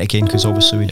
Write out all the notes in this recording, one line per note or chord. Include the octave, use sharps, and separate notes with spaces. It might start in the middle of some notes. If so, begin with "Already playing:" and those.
E4
F#4
E4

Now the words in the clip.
again because obviously we Yeah.